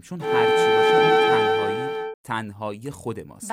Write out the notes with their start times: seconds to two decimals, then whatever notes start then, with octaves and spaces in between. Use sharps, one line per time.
0.24 A4 G5